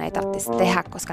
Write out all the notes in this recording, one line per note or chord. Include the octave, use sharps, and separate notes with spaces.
G3
A#2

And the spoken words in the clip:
ei tarvitsisi tehdä, koska